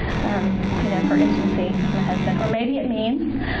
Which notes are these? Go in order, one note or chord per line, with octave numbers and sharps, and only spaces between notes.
E1
A1
E3
D4
G#1
D2
D2
C2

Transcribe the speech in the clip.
um, you know, for intimacy with my husband. Or maybe it means